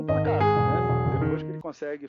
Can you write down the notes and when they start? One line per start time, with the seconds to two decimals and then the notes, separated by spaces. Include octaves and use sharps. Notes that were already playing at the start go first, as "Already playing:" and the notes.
Already playing: D#3
0.08 G#1 D#5
0.25 G#1 A#4
0.40 G#2 G#4
0.57 E1
0.73 F#3
0.89 E1
1.05 F#1
1.22 D#3
1.37 D#3